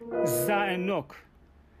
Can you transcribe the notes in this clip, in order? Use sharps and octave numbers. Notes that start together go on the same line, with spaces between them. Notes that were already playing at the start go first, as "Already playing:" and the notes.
Already playing: A#3
F4 B4 D#5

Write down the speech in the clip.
Za and Nok?